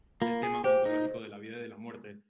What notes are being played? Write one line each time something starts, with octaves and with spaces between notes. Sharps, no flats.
A#3 F4
G#4
G4 G#4 C5 F5
D#4